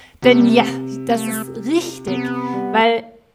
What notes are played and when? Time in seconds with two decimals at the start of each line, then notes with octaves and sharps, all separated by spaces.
0.22 C3 B3
0.32 A3
0.41 G3
0.49 A3
1.10 B3
1.15 A3
2.07 C3 B3
2.53 G3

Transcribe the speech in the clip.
Denn ja, das ist richtig, weil